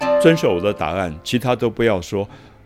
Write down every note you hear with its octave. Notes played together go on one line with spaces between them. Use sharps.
F3 C4 D5 A5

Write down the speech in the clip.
遵守我的答案，其他都不要说，